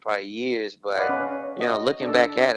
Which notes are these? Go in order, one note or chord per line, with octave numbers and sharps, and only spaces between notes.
B4 D5 D#5 F5 F#5
C#4
F#4 D#5
D4 A4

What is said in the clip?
probably years, but you know, looking back at